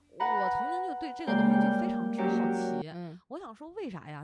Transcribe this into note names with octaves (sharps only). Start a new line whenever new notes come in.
B4 F#5 A#5 B5
C#3 G#3 A#3 D5 G5 G6
G3
F#3 A#3 C#4 F#4 G4